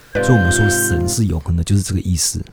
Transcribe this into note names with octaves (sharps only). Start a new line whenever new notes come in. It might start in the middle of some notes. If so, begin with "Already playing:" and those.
G#2 C3 F4 B4 D5 G6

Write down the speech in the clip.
所以，我们说神是永恒的，就是这个意思。